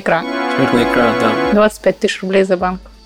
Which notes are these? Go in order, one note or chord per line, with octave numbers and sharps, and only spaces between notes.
B3 C#4 E4 F4 B4 C#6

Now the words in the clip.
икра. Черная икра, да. 25 тысяч рублей за банк.